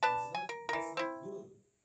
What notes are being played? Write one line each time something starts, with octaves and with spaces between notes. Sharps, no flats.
D4 B4 A5
G#5
A#4
E3 A#4
C4 E4